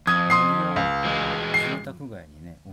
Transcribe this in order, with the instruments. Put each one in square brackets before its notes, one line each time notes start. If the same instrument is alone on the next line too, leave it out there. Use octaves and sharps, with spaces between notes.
[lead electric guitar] F2 [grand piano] D#6 G#6
[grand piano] C6 D#6 C7
C#2
[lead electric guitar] E3 G#3
[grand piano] C7